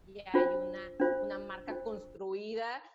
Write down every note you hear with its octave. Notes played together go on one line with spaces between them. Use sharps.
D4 F4 C5
D4 F4 C5
D4 F4 C5